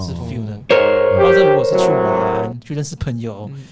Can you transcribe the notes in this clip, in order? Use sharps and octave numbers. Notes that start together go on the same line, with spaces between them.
G#2 A#4 C5 C#5
G4
A2 C3 F#3